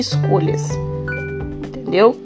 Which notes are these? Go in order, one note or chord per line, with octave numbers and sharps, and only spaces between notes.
D3
F#6 D7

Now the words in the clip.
escolhas. Entendeu?